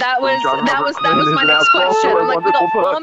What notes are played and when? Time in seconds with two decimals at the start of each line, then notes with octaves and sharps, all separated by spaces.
0.23 A#5
0.99 D#6
1.40 F6
1.89 A4
2.41 A5